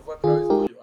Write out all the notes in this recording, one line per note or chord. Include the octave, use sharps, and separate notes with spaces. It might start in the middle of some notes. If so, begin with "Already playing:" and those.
D#3 F4 G#4
G#3 D#4 G4 A#4